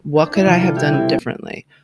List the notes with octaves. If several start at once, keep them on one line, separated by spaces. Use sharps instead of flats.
C4
D4
E4
C3 E3 G3 D4 F4
F4 A4
E4 G4
C4 E4